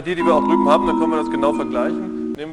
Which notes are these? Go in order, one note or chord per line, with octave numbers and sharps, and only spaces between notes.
G#3 C4 F4 B5
A#5
B5
B3 E4 A#5
A#3 D#4 F#4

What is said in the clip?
die, die wir auch drüben haben, dann können wir das genau vergleichen. Nehmen